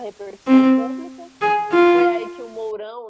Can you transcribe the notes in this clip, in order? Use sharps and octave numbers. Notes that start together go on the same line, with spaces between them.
C4
G#4
F4